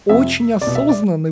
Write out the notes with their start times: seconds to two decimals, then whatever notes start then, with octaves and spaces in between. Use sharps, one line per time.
0.09 F2 C3 F3 E5
0.61 C2 D5
0.67 B2
0.75 E5
0.89 D5